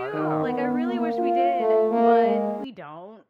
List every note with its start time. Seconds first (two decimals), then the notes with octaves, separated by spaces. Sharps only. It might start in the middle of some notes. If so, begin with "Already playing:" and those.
0.13 D#3
0.45 B3
0.87 A#3
1.18 F4
1.60 A3
1.91 A#3
2.25 G#3